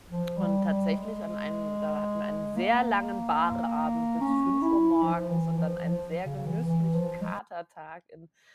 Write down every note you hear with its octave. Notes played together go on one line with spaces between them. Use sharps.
F3
G3
G3
G#3
A#3
C#4
E4
F3
E3
F3
F3
C#3
C#3
E3
E3
F3
G#3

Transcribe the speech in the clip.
Und tatsächlich an einem, da hatten wir einen sehr langen Bareabend bis 5 Uhr morgens und dann einen sehr genüsslichen Katertag in